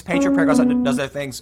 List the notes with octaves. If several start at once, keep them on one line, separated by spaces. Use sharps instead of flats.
C#4
B3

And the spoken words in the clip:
Patriot Prayer goes out and does their things.